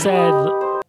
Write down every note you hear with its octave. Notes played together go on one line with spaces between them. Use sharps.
G4 B4
D#5
C5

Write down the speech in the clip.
said